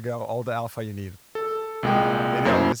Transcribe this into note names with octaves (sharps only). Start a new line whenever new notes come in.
A4
C2 A#2 G#3 D#5 G5
F#2 A#3 E4 C5